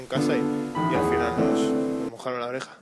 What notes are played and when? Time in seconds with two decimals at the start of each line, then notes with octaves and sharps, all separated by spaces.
0.15 D3 B3 F4 A4
0.75 A1 D#3 B5
0.94 E2 G#4 C#5 F#5
1.37 D3 E3 A3 C4 D4 A4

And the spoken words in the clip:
en casa y, y al final nos, nos mojaron la oreja.